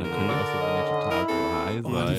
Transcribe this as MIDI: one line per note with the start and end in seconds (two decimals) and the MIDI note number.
0.04 1.06 50
0.04 0.90 70
0.28 0.56 66
0.28 0.56 69
0.28 0.56 74
0.60 1.22 51
0.60 1.22 61
0.60 1.22 75
1.11 1.70 64
1.11 1.22 70
1.28 1.79 40
1.28 1.79 60
1.28 1.75 69